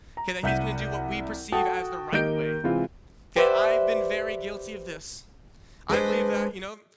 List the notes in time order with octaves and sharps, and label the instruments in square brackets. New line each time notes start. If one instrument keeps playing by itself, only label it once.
[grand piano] A#5
C2 E5 F#5 G6 B6 D#7
F#4 A4 G5 A5 D#6
D#3 A#3 G4 D#5 G6 D7
C3 E3 G#3 C4 F4
[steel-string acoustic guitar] G4 B4 C5 D5 E5 F#5
G#3 D4 B4 C5